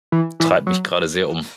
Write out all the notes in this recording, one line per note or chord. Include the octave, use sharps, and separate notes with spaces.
E3
E3
F#3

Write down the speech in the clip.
Treibt mich gerade sehr um.